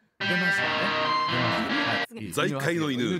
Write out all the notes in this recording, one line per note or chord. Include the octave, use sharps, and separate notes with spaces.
G3
B2 D#3
C6
F2 E3
A#3 C#4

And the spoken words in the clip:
出ましたね。出ました。はい、財界の犬。